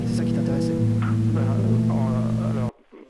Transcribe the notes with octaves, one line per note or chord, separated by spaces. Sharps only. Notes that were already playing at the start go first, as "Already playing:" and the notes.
Already playing: A#2 E3 G3 A#3
E3
E3
A2
A2
E3
G3
A#2 A3